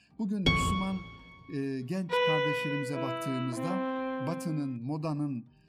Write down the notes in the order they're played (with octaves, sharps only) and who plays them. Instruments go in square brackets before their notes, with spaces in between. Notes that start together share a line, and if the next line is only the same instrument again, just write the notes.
[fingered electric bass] E1 A1 F2 [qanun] C#6
[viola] B4
E4
C4